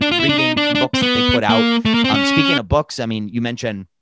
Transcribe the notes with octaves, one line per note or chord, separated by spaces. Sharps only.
D4
F4
E4
D4
D#4
D4
D4
C4
B3
A#3
A3
A#3
C4
C#4